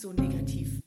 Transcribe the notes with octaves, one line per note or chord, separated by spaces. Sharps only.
G#1 C#3 C4